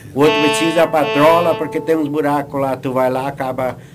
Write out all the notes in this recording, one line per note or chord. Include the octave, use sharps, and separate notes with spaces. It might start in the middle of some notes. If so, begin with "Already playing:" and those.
A3
A3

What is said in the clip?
O outro precisa a patrola porque tem uns buracos lá, tu vai lá, acaba